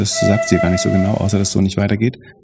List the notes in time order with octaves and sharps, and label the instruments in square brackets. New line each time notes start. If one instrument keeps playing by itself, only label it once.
[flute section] E5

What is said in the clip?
Das sagt sie gar nicht so genau, außer dass es so nicht weitergeht.